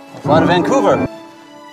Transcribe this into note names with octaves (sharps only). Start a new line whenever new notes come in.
G#1 C#2 F#2 D#3 F3 F#3
A#5 D6
D4 E4 G4 G#4
D#1 F#2 B2 A3 C4 D7